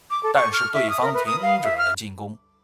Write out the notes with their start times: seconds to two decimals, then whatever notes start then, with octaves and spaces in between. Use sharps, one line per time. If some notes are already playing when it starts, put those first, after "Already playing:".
0.10 D6
0.23 A4
0.36 C#6
0.53 F6
0.74 E5
0.90 D#6
1.02 A#4
1.14 B4
1.26 D#6
1.43 F5
1.64 E5
1.78 F6